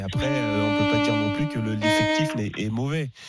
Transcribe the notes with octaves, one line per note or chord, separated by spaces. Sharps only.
D4
D#4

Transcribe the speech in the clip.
Après, euh, on peut pas dire non plus que le- l'effectif est mauvais.